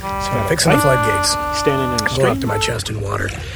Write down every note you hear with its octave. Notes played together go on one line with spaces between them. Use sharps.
G3
D4
D4
A4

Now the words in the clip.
So I'm a fixing the pipe floodgates. Standing in a Going up to my chest in water.